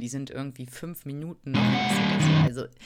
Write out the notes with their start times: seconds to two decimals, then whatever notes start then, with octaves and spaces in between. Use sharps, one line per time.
1.54 B2 G#3
1.71 C3 F#5
1.90 G3 A#3
2.20 F#2 D#3